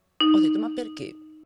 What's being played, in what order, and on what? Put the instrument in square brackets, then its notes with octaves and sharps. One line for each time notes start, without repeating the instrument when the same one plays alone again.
[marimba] D#4